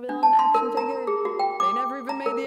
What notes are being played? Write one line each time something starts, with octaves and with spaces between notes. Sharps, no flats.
D4
A5
C6
A#4
A#5
G#4
F#4
G5
D6
A#5
A#4